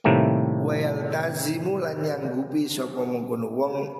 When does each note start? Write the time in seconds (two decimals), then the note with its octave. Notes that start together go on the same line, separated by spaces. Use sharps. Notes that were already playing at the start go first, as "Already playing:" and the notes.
0.04 A2 C3 D#3 G3 A3 A#3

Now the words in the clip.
Wa yaltazimu lan nyanggupi sapa mengkono wong